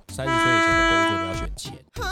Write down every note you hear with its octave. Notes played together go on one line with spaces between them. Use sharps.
E4